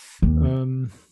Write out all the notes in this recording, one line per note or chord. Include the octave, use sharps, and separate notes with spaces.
D#2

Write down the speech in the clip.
Ähm,